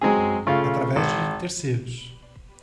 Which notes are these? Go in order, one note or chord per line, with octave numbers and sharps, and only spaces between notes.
F#3 G#3 C4 G#4
C#3 A3 F4
G#1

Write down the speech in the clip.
Uhum. através de terceiros.